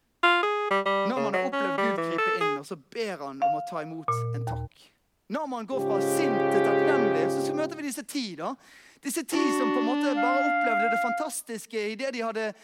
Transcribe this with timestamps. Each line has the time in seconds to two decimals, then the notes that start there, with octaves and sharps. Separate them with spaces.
0.23 F4
0.43 G#4
0.70 G3
0.85 G3
1.16 C#3
1.33 F#3
1.52 C#4
1.78 G3
1.98 E3
2.18 A4
2.41 G#4
3.42 F5
4.08 A#2
4.47 D#2
5.74 G#2 C#3 F4 G4
9.32 D4 F#4
10.17 F5